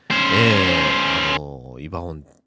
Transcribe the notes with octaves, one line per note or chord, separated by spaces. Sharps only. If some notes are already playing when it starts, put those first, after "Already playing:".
C#4 C5